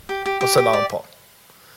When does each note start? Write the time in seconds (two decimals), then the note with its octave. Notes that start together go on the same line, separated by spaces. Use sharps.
0.09 G4
0.26 G4
0.41 G4
0.58 G4
0.73 D5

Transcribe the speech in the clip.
Og så la hun på.